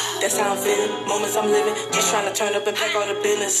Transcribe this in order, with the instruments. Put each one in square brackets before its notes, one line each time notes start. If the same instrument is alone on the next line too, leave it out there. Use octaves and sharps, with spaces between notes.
[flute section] E4 F#4 G4
[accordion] D3 G3 [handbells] B3 B4 [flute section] G4 C5 D5
[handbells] F#5 B5
[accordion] D3 F#4 [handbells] G#4 [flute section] F#5
[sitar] C#4 A4
[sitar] A#2 F3 [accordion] C4 G4 [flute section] F5 A5 E6